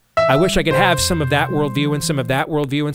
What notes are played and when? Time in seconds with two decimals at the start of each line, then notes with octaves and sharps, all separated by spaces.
0.17 E3 E5
0.44 G3
0.71 C3 C5
0.97 F2
1.23 C3
1.50 G3
1.77 E3
2.03 E3